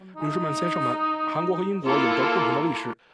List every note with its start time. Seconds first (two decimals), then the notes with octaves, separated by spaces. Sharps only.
0.17 D#4
1.87 A#3 E4 F4 A4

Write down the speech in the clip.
女士们、先生们，韩国和英国有着共同的历史，